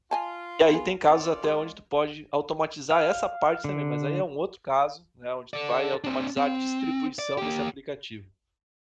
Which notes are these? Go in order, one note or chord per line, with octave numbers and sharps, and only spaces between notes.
F4 D#5 G#5 A5
B3 G#4
C4 C#4 F4 D5
G#3
F5
D3
A4 D5
C4 D4
C4
D5
A#3 G4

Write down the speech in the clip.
E aí tem casos até onde tu pode automatizar essa parte também, mas aí é um outro caso, né, onde tu vai automatizar a distribuição desse aplicativo.